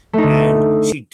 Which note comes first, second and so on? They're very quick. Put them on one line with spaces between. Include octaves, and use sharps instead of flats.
A3 D#4 D3